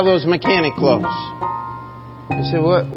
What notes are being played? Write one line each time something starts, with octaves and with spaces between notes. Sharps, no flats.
A#6
F5 A#5 C6 D#6 A#6 C#7
G#2 F3 F#3
A#5 C6 D6 F6
A5 A#5 C6 D#6
C#2 G5 D#7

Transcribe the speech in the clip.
of those mechanic clothes. I said, what,